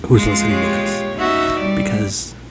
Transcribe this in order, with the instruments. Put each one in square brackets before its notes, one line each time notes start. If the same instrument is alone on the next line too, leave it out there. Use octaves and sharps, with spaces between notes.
[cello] G#3 F4
[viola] G4 C#5
[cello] C#4 F#4 [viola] D#4 E5
[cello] G3 [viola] D5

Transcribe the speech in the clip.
Who's listening to this? Because